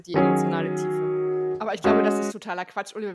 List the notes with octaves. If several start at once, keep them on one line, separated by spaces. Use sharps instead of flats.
D#3 F#3 C#4 G#4
G#3 C#4 F#4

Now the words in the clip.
die emotionale Tiefe. Aber ich glaube, das ist totaler Quatsch, Oliver.